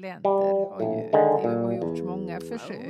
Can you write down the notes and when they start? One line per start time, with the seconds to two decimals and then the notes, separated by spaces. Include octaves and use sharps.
0.25 G3
0.80 A#1 A2
1.13 D3 D#3 G#3
1.44 A#2
1.82 E2